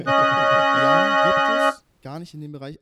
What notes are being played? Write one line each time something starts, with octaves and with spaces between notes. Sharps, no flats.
C#4 D#5 D#6 F#6